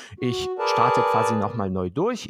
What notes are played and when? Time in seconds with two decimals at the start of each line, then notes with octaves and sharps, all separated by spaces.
0.20 F#4
0.59 G#4 A#4 B4 D5 A5